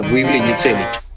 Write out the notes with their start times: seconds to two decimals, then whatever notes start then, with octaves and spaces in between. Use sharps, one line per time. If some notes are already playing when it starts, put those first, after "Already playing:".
0.03 D#3
0.24 F3
0.39 G3
0.46 F3
0.59 F3
0.68 C3
0.74 A#2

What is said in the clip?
выявление целей,